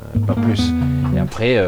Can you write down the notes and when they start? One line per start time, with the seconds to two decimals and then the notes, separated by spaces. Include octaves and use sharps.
0.15 G#2 A#3
0.29 B3
0.36 G#2 A#3
0.58 E2 B3
0.80 C#3
1.02 E2
1.12 F#3